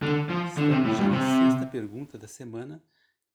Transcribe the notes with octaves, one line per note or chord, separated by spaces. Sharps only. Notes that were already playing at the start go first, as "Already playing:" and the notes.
D3
F3
D3
C3
A2
G2
C3